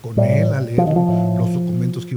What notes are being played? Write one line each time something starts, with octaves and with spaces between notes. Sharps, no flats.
A2 G3
F3
D#3
F3
A2